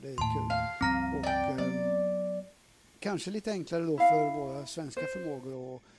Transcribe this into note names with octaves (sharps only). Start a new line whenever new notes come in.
D#2 A2 A5 C6
F5
C#2 G2 F3 C4 A#5 A#6
D5 G5
F#3 B3 D5
E4 F5
C5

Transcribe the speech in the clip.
det är kul. Och eh, kanske lite enklare då för våra svenska förmågor att